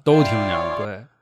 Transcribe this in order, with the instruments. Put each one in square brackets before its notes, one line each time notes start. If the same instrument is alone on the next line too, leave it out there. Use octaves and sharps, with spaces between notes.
[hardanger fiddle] E4 F5 [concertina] F4 D5 [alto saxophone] G5
[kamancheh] C#5